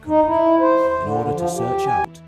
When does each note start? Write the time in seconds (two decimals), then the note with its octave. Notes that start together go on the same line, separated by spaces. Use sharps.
0.07 D#4
0.27 E4
0.60 C5
1.00 D3
1.33 F3
1.56 G4
1.87 G#5